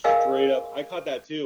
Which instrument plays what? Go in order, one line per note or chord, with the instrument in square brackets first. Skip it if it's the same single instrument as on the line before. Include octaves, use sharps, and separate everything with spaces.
[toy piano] G#4 A#4 D#5 F5 G#5 E6